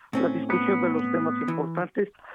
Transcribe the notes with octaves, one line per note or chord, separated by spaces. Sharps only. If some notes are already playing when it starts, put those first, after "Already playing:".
A2 C4 C#4
B3
E3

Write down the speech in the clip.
la discusión de los temas importantes,